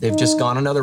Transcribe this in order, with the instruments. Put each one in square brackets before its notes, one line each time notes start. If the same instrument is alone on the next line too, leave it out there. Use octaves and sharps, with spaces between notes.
[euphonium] D#4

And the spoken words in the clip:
they've just gone another